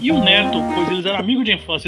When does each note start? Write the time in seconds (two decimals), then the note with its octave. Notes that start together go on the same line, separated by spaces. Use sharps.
0.09 F3 C5 D#5 G5
0.29 G3 F4
0.43 C4
0.49 A#3 D#5 G5
0.69 D#4 F4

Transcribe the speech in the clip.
e o Neto, pois eles eram amigos de infância.